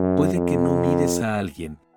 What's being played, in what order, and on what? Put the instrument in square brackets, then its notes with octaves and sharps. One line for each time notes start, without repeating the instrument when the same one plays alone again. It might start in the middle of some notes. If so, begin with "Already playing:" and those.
Already playing: [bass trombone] F#2
F2